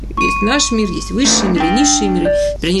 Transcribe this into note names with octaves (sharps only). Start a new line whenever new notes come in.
C#6 D#7
D3 E3 A3
D4 G5
D5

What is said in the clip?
Есть наш мир, есть высшие миры, низшие миры. Они